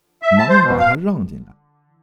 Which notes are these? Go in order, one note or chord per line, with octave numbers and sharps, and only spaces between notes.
E5
A5
C5
B2
F5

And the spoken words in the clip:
忙把她让进来，